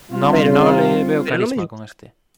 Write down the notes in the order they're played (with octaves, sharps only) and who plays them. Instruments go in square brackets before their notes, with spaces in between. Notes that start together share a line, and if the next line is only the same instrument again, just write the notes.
[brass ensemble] G3 C4 F4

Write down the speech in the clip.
No, Pero- no le veo no me carisma dis- con este.